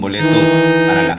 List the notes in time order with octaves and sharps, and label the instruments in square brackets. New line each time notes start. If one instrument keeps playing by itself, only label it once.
[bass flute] D#3 [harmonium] E3 [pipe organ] D#4